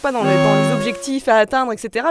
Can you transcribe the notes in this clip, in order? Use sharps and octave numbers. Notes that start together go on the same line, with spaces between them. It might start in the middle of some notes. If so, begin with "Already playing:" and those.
D#3 C4 F4 C#5